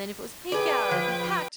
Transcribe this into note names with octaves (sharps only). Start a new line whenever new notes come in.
G#4 B4 D5 G5
F3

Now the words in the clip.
then if it was peak hour, it'd be packed,